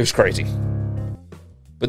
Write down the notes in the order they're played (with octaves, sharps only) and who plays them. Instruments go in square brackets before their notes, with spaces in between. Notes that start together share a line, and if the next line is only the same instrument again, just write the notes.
[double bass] C#2 G#2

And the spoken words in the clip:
was crazy. But